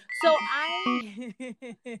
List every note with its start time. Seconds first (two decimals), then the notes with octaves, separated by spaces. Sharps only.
0.09 B6 C7
0.21 A#5 D#6 E7 G7
0.36 C7 D7
0.61 C#7 F#7
0.86 B3 C#6 D6